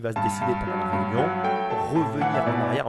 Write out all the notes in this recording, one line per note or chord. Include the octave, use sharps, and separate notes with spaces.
G2 A5
G2
F#3
G2
F#3 F#5
A3 G5
A3 A5
A2 A5
E3 F#5
E5
B2 D5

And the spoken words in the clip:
va se décider pendant la réunion, revenir en arrière,